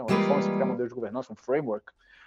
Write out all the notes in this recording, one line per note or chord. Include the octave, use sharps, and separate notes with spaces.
E3 G3 G#3 A#3 F4 B4